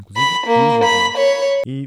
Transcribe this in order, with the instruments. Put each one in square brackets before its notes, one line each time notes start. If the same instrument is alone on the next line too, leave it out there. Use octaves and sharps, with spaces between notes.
[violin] B5
A#3
B5
C#5